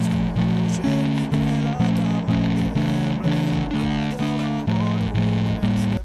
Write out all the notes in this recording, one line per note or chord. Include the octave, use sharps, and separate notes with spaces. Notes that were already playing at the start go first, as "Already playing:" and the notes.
Already playing: A#2 F3 A3
A#2 F3 A3
D3 A3 C#4
D3 A3 C#4
A#2 F3 A3 C#4
A#2 F3 A3 C#4
C#3 E3 A3 D4
C#3 E3 A3 D4
D3 A3 D4
D3 A3 D4
A2 F3 A3
A2 F3 A3
A2 G3 A#3